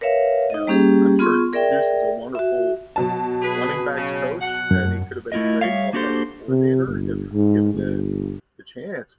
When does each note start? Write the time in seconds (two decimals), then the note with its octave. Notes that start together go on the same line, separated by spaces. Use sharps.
0.01 A#4 B4 C#5 E5 F5
0.50 D#4 D#5
0.67 G3 A#3 C#4 G4 G#4
1.19 B3 F4 G#4 C6 C#6
1.53 G#4 A#4 D5 E5 G5
2.35 F#4 E5
2.96 B2 F#3 A5
3.42 G#4 B4
3.96 C#3
4.41 F#5
4.71 F#2
5.32 A3 E4 F4 A#4 D#5
5.61 G3 C#5 E5 F5
5.93 A#3 D4 F#4 G4 A4 C5
6.48 C3
6.88 G1
7.33 G#2
7.74 G1